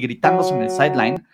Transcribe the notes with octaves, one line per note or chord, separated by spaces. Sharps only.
F#3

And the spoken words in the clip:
gritándose en el sideline.